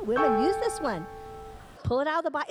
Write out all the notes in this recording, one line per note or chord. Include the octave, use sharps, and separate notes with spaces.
A4 G5 G#5 C#6 E6 G6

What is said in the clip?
Women, use this one. Pull it out of the Bible.